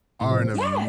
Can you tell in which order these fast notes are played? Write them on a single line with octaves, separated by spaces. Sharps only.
A2 C3 F3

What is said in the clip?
are an Yes.